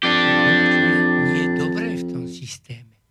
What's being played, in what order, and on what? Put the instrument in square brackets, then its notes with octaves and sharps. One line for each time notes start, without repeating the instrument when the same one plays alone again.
[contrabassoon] F2 [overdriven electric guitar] D4 G4